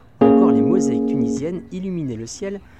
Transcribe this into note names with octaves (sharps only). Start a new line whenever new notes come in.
A#3 C#4 G#4